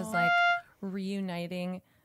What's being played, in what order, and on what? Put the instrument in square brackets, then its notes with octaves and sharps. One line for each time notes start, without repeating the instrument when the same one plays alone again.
[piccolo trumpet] F5